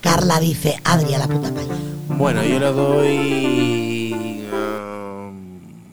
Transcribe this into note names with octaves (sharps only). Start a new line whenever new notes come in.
D3 F3
C3 E3
D3
D3
D3
C3
D3
D3 F3
D3 F3
F3 A3
G3 A#3
D4
A3 C4
C4 E4
D4 F4
E4 G4
A#4
F4 A4
F4 A4
E4 G4
D4 F4
D4 F4
D4 F4
D4 F4
E4 G4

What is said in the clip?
Carla dice, Adri, a la puta calle. Bueno, yo le doy. um,